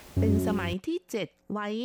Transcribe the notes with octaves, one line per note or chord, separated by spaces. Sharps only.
F#2